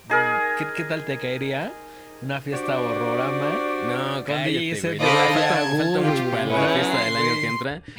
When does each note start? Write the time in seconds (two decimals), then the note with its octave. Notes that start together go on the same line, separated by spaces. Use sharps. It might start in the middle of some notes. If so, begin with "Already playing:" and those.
0.10 D#4 G#4 A#4
2.52 D4 F#4 G4 C5 D5
5.00 A4 C5 D#5 F5 B5 D6
5.35 A5 G#6
5.98 F4 G4
6.46 B3 C#4 E4 G#4 B4 C#5
6.91 C6 C7